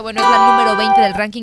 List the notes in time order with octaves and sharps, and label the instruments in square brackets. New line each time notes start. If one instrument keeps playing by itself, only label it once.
[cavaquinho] G4 B4 [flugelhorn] G5